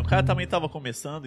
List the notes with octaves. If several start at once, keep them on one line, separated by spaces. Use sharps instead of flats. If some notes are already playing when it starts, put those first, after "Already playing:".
Already playing: E1
C3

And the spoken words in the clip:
O cara também tava começando